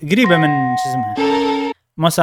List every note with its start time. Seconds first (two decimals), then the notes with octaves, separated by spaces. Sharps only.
0.24 F#5 C6 A#6
1.17 C#4 A4 A#4